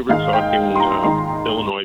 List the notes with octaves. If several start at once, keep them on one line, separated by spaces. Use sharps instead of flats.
G#2 D#3 G#3 F5
G5
C6
A#5
G#2 D#3 G#3 C6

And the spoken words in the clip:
were talking uh, Illinois